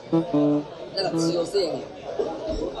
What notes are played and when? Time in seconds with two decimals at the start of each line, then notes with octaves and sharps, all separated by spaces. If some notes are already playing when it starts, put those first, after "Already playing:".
0.12 E3
0.33 D3
1.12 E3